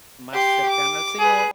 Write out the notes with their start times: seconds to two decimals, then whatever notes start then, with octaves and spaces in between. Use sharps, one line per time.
0.33 G4 C6
0.69 D6
1.19 G#4 B4